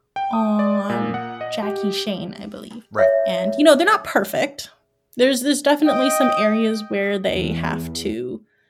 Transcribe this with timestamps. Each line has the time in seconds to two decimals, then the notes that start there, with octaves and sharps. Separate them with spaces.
0.16 G5
0.33 D#6
0.59 D5
0.90 A#2
1.14 F#5
1.41 D#5
1.63 G4
2.99 C#5 E5
5.86 D#5 G5
7.29 E2